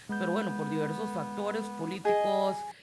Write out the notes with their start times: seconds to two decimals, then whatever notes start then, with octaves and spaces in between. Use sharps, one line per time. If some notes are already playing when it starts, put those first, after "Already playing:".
0.09 G#3 B3 G6
2.05 G#4 D#5